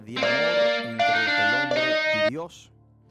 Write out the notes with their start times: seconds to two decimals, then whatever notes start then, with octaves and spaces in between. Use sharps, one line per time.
0.17 C4
0.23 A#3 D5
0.99 D4 F5
1.13 D#4
1.27 D4
1.71 D5
1.76 D#4 D#5